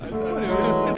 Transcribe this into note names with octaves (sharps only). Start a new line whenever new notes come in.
D3 A3
A3
F#3 G#3
E3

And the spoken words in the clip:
what? Isn't it